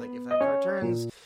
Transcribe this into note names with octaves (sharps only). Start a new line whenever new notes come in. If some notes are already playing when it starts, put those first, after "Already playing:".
Already playing: B3 B4
D#5
C#4 C#5
A#2